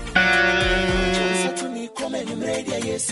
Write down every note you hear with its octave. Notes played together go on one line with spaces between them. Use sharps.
F#3 F4 D5 F#5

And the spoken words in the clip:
Answer to me, come and you made yes.